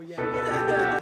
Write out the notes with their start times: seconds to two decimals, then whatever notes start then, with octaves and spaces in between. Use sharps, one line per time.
0.18 B2 A4 B4
0.34 A4 B4
0.50 B2 G4 A4
0.67 G4 A4
0.78 F#4
0.83 G4